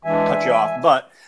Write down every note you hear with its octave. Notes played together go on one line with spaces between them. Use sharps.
E3 G#3 D4 E5 G#5